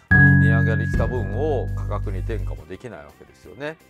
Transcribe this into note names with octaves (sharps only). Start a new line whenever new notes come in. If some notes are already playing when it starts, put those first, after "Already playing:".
F#2 C#3 G#6
G1